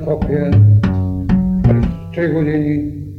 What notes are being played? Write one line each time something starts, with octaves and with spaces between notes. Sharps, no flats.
F3
G#2
F#2
F#3
A#2
E3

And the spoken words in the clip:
копия през три години